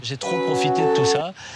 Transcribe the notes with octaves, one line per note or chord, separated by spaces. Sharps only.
F#3 C#4 F#4 B4
A4